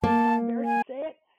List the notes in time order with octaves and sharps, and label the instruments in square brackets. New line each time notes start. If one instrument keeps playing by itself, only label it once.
[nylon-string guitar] A#3 [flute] A5
[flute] G#5